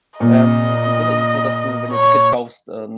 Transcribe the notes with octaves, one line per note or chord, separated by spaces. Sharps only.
A#2 D#5
C#5